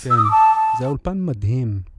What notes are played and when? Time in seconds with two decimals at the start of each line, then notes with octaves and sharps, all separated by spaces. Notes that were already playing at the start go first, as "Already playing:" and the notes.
0.10 E6
0.17 D#6
0.24 D6
0.31 A5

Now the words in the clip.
כן, זה היה אולפן מדהים,